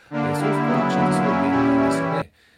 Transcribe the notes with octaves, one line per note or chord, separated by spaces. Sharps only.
D3 A#3 D4
D3 G3 A#3 E4
C#3 F#3 B3 E4
D3 F#3 A#3 E4
C#3 F#3 C#4 E4
A#2 G3 C#4 E4
E3 G3 C#4 E4